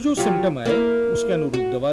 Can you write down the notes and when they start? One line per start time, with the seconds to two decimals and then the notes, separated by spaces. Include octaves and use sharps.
0.17 F#3 F4 G4
0.65 A#3 E4 A#4
1.54 F#4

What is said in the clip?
जो सिम्टम आए, उसके अनुरूप दवा